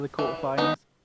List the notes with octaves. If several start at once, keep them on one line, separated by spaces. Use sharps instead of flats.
E3
B3 D#4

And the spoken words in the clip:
the quarterfinals.